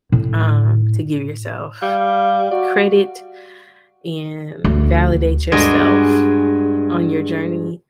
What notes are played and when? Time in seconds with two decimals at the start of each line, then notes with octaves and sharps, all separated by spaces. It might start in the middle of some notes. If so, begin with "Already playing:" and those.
0.12 A2 E4
1.82 G3 F5
2.51 F#4 D5
4.64 D2
5.52 G2 G#3 F#4 G#4